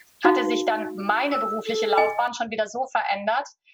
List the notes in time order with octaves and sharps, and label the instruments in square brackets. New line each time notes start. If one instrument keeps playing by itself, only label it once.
[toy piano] D#4 F#4 F5
[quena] E6
A4
[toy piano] D#5 G#5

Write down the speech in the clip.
hatte sich dann meine berufliche Laufbahn schon wieder so verändert,